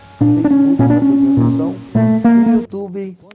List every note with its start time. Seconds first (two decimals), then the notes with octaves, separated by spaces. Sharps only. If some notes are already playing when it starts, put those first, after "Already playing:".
0.21 A#2 D4
0.44 D4
0.51 C#4
0.79 A#2 C#4
0.90 D4
1.02 C#4
1.37 A#2
1.95 A#2 A3
2.24 A#3
2.46 A#3